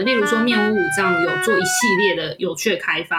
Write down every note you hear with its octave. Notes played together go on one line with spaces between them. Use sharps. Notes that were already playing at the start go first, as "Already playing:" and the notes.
C5
D4
F#4
G5
F5
F#4
C#5
F#5
B5
A#5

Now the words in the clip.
例如说，面屋五脏有做一系列的有趣的开发。